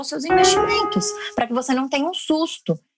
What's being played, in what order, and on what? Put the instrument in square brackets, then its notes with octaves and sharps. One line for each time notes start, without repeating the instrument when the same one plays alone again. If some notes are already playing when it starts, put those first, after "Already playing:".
[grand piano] F#4
G4
G#4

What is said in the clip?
os seus investimentos, para que você não tenha um susto.